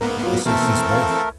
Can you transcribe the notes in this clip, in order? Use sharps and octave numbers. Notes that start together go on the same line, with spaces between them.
G#2 A#3 B3 A#4
F#3 F4
B2 E3 A3 A#3 C4 A4 A#4
F5